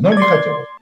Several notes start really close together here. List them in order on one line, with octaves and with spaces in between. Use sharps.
G#6 D5 C6